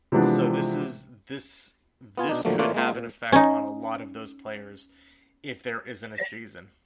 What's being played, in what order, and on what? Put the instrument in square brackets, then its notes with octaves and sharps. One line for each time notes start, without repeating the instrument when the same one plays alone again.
[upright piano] C3 E3 F3 G#3 B3 D4
[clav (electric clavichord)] B3 F4 G#5
B2 D4 D#4
A2 D3 F3 F#3 A3 A#3
E3 A3 A#3 F4 C#5 D5
G#3 A#3 F4
A#2
[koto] C#4 D#4